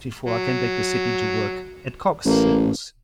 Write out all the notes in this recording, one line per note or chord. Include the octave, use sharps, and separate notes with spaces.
F#3
A1 A#3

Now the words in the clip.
before I came back to Sydney to work at Cox. It was